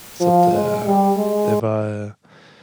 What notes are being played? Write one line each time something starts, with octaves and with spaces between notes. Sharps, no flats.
F3
G#3
G3
G#3